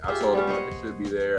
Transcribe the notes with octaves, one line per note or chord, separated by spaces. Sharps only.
F4 G4 G#4 E5
G3 B3 C#4
C5 C#5 D#5 F#5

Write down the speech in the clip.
I told them when it should be there.